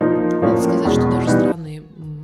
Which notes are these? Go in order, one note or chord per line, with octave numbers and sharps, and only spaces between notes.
F3 A#3 D#4
A2 F3 A#3 C#4
E2 B2 G#3
E3 G3 B3 D#4